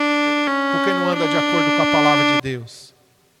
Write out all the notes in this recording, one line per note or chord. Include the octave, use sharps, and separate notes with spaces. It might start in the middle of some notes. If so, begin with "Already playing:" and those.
Already playing: D4
C#4
D4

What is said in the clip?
Porque não anda de acordo com a palavra de Deus.